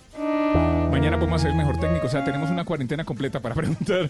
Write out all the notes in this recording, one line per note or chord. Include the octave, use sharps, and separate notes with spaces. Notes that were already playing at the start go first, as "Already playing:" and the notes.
D4 D#4
E2 E3
A#3
G#5
C#5 D#5
C#4 F5